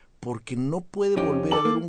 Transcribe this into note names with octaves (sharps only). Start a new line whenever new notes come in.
F2 C#4 D#4 G4
A4 A5 D6 F#7
A#3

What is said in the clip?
porque no puede volver a haber un